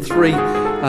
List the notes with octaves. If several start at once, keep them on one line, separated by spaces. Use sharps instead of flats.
G#2 G#3 F4
F#4
G#4
G#4
A4